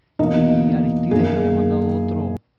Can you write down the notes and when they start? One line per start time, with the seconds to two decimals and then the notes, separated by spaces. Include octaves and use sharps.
0.19 E2 B2 A#3 D#4 D#5
1.11 F#2 D#3 A#3 G#4